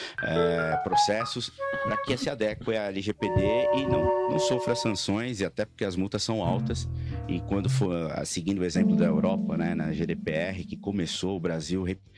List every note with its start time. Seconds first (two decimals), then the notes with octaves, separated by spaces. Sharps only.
0.18 G6
0.36 A4
0.58 F6
0.72 F#5
0.93 G#5
1.20 D#6
1.59 C#5
3.20 F#4 D5 A#5
6.45 C3 A3 A#3
6.68 E1
7.11 A2 D4
7.64 C3
8.75 F3 G3 A3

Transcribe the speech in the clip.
é, processos, para que se adeque à LGPD e não, não sofra sanções, e até porque as multas são altas. E quando for, seguindo o exemplo da Europa, né, na GDPR, que começou, o Brasil